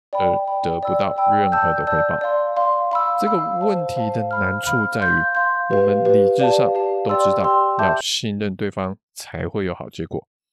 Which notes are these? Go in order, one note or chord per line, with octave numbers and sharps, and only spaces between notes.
D5 G5 B5
D5 G5 B5
D5 G5 B5 E6
D5 G5 B5 E6
D5 A5 E6 G6
D5 A5 E6 G6
D5 F5 C6
D5 F5 C6
F5 B5 E6
F5 B5 E6
C5 F5 A5
C5 F5 A5
F5 B5 F6
F5 B5 F6
F5 C6 G6
F5 C6 G6
G4 B4 F5
G4 B4 F5
G4 D5 F5 A5
G4 D5 F5 A5
G4 D5 G5 C6 E6
G4 D5 G5 C6 E6
E5 A5 D6 G6